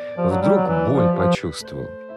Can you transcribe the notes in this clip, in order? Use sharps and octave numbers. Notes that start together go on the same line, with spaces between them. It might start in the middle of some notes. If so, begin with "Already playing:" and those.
F3
F#3
G3
F#3
E3
F3
F3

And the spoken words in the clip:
Вдруг боль почувствовал.